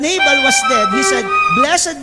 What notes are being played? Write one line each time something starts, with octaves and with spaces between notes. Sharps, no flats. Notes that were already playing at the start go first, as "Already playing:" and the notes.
G5
E6
G4
D#6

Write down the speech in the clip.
Nabal was dead, he said, Blessed